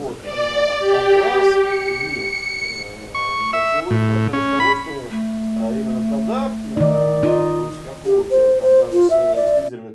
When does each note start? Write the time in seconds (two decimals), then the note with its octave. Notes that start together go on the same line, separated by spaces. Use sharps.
0.22 D5
0.79 G4
1.61 C#7
3.15 C#6
3.53 E5
3.90 A2
4.33 C#4
4.60 B5
5.11 A3
6.77 D#3 D#4 D5
7.23 D#4 F4
8.06 G4
8.31 C5
8.63 C5
8.92 F4
9.10 E5
9.36 D5